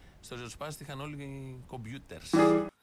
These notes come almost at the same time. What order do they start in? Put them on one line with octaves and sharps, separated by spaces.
E3 G3 G#4